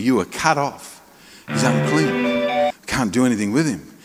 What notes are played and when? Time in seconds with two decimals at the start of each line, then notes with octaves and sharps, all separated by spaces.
1.49 D2
1.85 G4
2.06 B3
2.24 D5
2.49 F#5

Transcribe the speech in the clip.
You were cut off. He's unclean. Can't do anything with him.